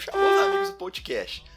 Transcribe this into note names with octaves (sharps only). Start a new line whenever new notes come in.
G4